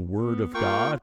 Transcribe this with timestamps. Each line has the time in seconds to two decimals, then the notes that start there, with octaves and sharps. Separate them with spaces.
0.19 B3
0.55 A#3 F4 G5 C#6